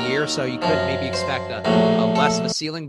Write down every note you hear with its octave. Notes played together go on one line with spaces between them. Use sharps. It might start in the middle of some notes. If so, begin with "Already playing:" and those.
Already playing: D#2 D#3 F#3 A#4
F#2 F3
C5
A#1 A2 F#3
A4